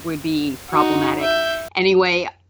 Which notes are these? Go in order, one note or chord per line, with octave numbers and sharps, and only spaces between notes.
D#4 F#4
E5 G6